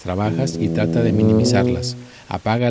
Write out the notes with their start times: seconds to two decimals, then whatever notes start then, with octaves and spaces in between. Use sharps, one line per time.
0.24 E2
0.53 E2
1.11 A2
1.40 B2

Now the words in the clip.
trabajas y trata de minimizarlas. Apaga